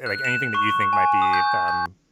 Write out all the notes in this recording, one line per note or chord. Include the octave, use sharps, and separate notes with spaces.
F#6
E7
C#6
G#5
D#6
G6
G6